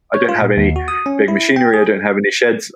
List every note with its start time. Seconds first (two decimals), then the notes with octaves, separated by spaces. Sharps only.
0.14 C#5
0.29 F4
0.42 A#2
0.57 D#2
0.76 F#4
0.88 D#6
1.06 C#4
1.28 E4
1.56 G5
1.74 G#4